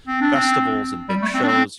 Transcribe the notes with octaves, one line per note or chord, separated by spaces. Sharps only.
C4
D4
C4
G3
A3
C4
D4
C4